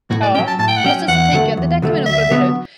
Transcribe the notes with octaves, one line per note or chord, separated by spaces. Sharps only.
A2 F#4
D5
F#3 C#4 G5
A5
A2 A5
G5
F#5
F#3 C#4 G5
E2 F#5
D3 F#3 A3
E2
D3 F#3 A3
D2 E5
D3 F#3 B3